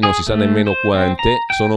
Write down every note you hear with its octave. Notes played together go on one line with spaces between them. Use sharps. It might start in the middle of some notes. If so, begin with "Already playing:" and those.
G#4
A3
C5
C4
A#5
G5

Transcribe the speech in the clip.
non si sa nemmeno quante sono